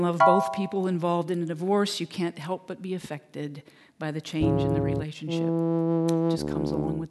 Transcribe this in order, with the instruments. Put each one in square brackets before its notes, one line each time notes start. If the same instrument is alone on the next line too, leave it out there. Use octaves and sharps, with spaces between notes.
[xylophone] E5 G5 B5 C#6 F6
[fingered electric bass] D2 A2 F3 [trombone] C#3
[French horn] E3
D2